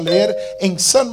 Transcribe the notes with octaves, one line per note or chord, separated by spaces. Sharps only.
C5 D#5